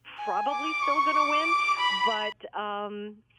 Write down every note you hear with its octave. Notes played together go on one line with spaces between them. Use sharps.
G#5
D6
C#6
D6
B5